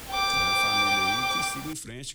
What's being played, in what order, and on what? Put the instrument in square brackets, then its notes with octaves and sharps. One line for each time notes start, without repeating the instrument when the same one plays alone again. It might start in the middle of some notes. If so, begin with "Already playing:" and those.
[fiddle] G5 D6